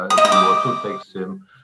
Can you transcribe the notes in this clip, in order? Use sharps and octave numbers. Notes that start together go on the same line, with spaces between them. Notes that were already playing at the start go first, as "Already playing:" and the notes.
D#6
D#5
D#6
D6